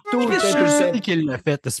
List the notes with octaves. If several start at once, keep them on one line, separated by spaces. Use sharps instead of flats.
G#4
C5
F#4
E5
D4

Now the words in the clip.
Tout le Chris, temps, je tout le seul qui l'a fait.